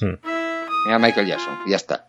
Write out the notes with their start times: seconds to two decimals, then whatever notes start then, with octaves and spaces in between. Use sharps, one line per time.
0.24 E4 E5
0.69 D#6
0.99 G#5
1.34 F4